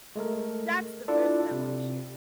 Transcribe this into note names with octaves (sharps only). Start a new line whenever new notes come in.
G#3 A3 A4 A#4
D4 E4 F4 A4 D5
C3